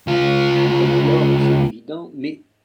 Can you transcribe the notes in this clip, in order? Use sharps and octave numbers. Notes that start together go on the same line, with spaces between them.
C#2 F4